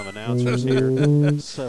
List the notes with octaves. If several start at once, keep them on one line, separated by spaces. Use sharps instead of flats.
B2
C3
D3